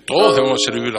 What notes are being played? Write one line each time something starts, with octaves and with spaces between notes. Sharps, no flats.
D4 G#4 C5 E5 F5 C#6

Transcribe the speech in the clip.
todos debemos servirle